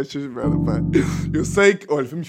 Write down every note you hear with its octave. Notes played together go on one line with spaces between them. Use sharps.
F#1 E3 D4